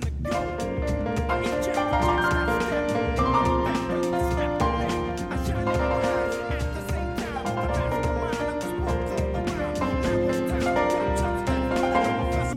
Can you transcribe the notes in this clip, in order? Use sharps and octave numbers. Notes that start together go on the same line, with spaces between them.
D5
F4 C5 F5
A#3
D4
A#3
F4 C5 F5
D4
D4 D5 G5
F5 A#5
F3 C6
A#5 D6
G6
D4 C6 F6
A#3
D4
A#3
C4 D6
C6
A#5 D6
F3
C4
F3
F4
D4
A#3 G5 C6
F3
F4
C4
F4
C5 F5
C4 A#4 D5
C5 F5
F4 A#4 D5
A#3
D4
G3
F4
A#3
G5
F4 C5 F5
C5 F5
A#3 A#4 D5
C5
D4 A#4
A#3
D4
F3
A#3 C5
G3
F4
D4
C4 C5
F3
C4
F3
F5
D4 A#4 D5
G3
F4
C4
F4 F5
G5
A#3 C5 F5
F4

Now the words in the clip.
to go. I eject, rejects that step. I'm a vet ready to snap your neck. I shine and rise at the same time. The mastermind of the sport called the rhyme. Now it's time to dump chumps that front of your professor.